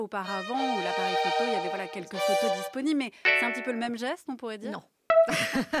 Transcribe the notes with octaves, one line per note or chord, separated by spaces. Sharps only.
D#5
A#4 D#5 G5
B4 D5 G5
F#4 A4 D5 E5
E5